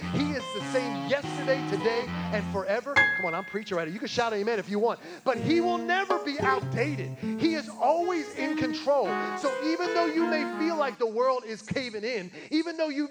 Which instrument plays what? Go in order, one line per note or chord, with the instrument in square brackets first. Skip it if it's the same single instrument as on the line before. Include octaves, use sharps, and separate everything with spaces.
[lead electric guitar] F2
C5
C#3
D#3 F#4
G#3 B4
F2
[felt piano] G#6 C7
[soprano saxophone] A#3
[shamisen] G#4 D5
[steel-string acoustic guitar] G4 G#4
C3
A3
[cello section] G#4
D#4
[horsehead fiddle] G#3 F#4
B4 C5
A4 B4
A#3 F4
G#3